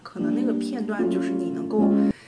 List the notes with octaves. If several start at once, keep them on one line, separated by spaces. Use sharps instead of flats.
G3 A#3 D4
F#3 A3 C#4 F4
G#3 C#4 F4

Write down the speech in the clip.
可能那个片段就是你能够